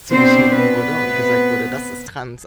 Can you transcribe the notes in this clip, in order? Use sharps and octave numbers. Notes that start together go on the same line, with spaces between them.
B2 B3 C4 D4 C5
B3 B4
B2 A3 C4